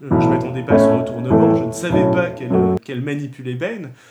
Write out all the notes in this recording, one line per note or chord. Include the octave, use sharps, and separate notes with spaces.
B1 A2 E3 B3
A2 A3 C#4 E4
A2 E3 A3
B1 A2 F#3 C#4
F#2 F#3 A3 F#4